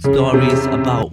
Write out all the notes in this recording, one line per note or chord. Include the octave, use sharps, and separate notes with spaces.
C#3
C3